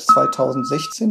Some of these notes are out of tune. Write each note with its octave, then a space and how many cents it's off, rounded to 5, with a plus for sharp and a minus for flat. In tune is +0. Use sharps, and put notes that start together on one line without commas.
E6 -40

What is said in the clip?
2016